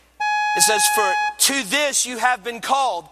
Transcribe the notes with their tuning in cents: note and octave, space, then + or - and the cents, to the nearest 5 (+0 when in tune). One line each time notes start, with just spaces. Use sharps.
G#5 +20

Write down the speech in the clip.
It says, For to this you have been called.